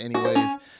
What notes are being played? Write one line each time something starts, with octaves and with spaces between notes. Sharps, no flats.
F#4
C5
C#4